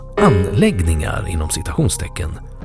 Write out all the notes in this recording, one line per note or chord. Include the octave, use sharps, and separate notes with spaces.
G3 G#3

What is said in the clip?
anläggningar inom citationstecken